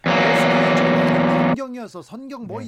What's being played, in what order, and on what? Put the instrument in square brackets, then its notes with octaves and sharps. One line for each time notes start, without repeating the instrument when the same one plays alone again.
[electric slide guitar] E2 F#3 A#3